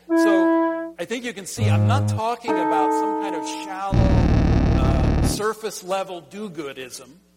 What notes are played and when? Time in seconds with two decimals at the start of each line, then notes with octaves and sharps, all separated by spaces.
0.09 E4
1.58 G#2
2.48 D#4 A4
3.92 D1 A#1